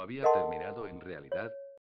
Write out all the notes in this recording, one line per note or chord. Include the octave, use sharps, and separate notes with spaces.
A4 A#4 D#5 F#5 A5 C6
C#5